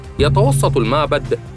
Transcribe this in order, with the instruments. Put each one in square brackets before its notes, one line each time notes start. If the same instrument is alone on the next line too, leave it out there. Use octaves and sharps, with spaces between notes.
[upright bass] D#1 C#3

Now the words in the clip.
يتوسط المعبد